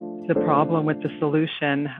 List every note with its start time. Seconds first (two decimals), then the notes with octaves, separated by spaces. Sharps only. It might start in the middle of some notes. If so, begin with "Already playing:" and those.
Already playing: F3 A3 D4
0.36 F3 A3 D4 A4 C5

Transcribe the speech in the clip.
the problem with the solution.